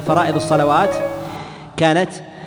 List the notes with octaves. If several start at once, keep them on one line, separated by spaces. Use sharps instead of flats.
G#2 E3 C#5
D#5
C#5
D#5
C#5
D#5
C#5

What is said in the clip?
فرائض الصلوات كانت